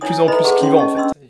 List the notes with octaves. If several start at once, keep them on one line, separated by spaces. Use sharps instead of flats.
D#4 E4 C#5 G#5 D#6
A4 B4 D#5 E5 A#5 B5
G#4 B4 F#5 A5 C6 D6
C#4 C#5 C6
D#5 A5 C#6
C#4 D4 D#5 C6 E6